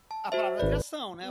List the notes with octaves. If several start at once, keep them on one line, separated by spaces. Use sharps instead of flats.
A5
F#4 C5 E5
G#1 B4 D5